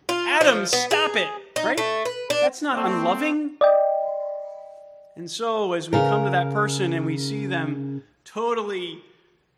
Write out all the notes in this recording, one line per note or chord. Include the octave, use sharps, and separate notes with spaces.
F4
F3
B3
G#4
D#4
A3
B4
D4
A3 A#3 C4 D5
D5 D#5 G5
C#3 A#4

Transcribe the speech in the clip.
Adam, stop it, right? That's not unloving. And so, as we come to that person and we see them totally